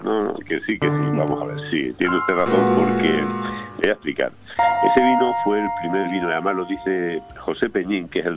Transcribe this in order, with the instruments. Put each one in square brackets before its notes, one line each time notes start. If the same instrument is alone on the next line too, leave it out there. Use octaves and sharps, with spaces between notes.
[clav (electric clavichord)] D3
[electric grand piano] C6 E6 F6
A#2 G#3 F#4 B4
F5 A#5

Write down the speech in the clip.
No, no, que sí, que sí. Vamos a ver, sí, tiene usted razón porque le voy a explicar. Ese vino fue el primer vino, y además lo dice José Peñín, que es el